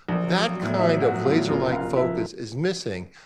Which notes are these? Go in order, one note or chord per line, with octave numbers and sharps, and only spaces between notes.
A#1
F#3
F#3
A2
F#3 E4 E5
F#3
F#4 F#5
F#3
F4 F5
A2
F#1 F4 F5
F#1
F4 F5
F#1
E4 E5
F3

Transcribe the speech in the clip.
That kind of laser like focus is missing